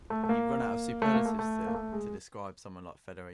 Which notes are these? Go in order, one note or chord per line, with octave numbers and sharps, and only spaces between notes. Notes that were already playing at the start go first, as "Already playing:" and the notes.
A3
A3
A#3
A3
A#3
A3
A3
A#3
A3
G#3